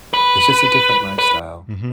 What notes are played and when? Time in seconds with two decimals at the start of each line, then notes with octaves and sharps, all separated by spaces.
0.14 B4
1.19 B4